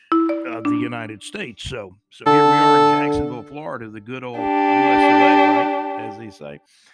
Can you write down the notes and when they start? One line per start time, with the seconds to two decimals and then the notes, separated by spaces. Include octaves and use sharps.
0.12 E4
0.29 D5
0.65 D4
2.27 D3 A4
4.39 D4 G4